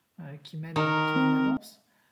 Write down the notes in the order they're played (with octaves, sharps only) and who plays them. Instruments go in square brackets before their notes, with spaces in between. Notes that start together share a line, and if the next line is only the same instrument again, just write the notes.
[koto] D#3 [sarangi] A#4
[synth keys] C4